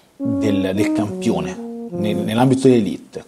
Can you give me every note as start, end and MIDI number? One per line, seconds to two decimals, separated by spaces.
0.20 0.66 61
0.76 1.06 63
1.07 1.54 54
1.55 1.90 58
1.90 2.23 53